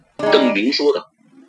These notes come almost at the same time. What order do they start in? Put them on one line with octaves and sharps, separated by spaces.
D4 G#3 D#4 G3